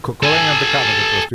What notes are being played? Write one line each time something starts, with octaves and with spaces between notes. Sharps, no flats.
A4 G#5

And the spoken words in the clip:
Ko- kolejna dekada po prostu.